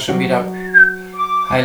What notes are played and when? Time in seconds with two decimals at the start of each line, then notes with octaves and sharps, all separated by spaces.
0.09 F#3 F#4
1.14 D6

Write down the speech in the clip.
schon wieder High